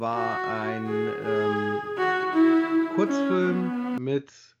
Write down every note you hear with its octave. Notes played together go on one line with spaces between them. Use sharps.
F#4
G#4
G#4
F#4
E4
C#4
B3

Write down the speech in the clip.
war ein ähm, Kurzfilm mit